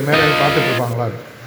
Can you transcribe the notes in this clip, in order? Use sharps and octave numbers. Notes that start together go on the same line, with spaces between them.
F4 D#5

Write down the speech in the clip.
மேலே பார்த்துட்டு இருப்பாங்களா?